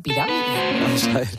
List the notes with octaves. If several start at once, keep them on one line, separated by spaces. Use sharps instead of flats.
A4
B3 B4
F#4 C5
A#3 C#4
A#3 F4